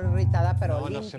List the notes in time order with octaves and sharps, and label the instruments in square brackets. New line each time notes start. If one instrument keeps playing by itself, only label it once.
[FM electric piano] F#2 A#2